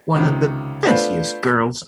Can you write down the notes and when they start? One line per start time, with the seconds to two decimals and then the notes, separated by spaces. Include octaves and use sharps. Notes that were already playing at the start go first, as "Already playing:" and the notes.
0.14 C#2 C3 D#3
0.85 A3 B3 D4 F4 B4 C5